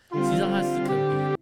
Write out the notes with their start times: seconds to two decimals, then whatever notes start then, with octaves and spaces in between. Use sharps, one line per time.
0.13 D3 G3 C4 F4
0.89 G4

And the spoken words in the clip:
实际上他是可能比。